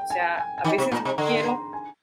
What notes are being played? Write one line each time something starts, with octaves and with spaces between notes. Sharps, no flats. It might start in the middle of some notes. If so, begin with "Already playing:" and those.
Already playing: G5
G#5
G#5
G#5
D#3 G5
C3
A#2 A#5
C3
D3 C6
C6
A#5
G#5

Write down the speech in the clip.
O sea, a veces no quiero